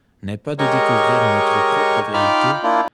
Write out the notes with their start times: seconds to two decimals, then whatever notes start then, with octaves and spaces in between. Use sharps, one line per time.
0.59 G#3 G4 A#4 C#5 D#5 C#6
2.14 D#4 F4 G5 B5 D6 F6
2.63 A#3 D4 E4 F4